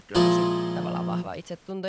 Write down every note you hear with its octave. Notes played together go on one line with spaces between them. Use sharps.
A#2 F3 G#3 E4 F4